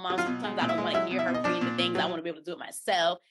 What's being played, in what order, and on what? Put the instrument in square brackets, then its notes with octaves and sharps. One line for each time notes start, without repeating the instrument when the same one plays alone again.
[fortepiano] F#3
F4 F5
B2
G#3
A#2
E4 E5
G#3
F#3 E4 E5
B2
E4 E5
B2
D#5
F3 D4 D5
A#2
A#2
F#3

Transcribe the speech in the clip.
mom. Sometimes I don't want to hear her read the things. I want to be able to do it myself.